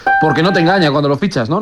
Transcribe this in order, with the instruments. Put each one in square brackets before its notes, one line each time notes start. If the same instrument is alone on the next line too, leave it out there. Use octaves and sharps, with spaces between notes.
[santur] G5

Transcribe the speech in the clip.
porque no te engaña cuando lo fichas, ¿no?